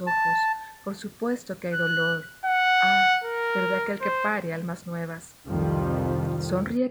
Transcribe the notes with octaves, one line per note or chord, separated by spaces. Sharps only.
A5
F#6
F#5
A#4
C5
C2 F2 D#3 F3 G3